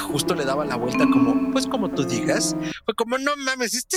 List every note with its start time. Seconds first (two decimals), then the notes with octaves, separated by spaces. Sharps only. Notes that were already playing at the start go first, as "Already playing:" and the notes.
Already playing: G2
0.09 E3
0.27 E3
0.46 G2
0.63 A3
0.82 A3
0.94 C4
1.00 F#2 C#4
1.19 F#2
1.37 F#2
1.55 F#2
1.74 F#2
1.93 F3
2.10 D#3
2.29 E4
2.47 D#3